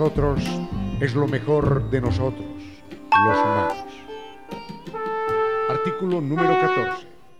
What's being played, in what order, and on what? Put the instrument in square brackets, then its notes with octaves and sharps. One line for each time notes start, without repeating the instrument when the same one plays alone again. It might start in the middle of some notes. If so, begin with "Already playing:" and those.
[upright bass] F#1 C#3
F3 B3
G1 G2
A#2 F3
C#3 D#4
A1
[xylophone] A5 C#6 G6
[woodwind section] D4 E4 B4
[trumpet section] A4
F#4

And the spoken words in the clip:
otros es lo mejor de nosotros, los humanos. Artículo número 14.